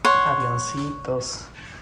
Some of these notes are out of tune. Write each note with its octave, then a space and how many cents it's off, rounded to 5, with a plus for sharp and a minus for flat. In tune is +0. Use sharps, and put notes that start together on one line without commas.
C#5 +0 F#5 +0 C6 +0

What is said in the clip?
avioncitos,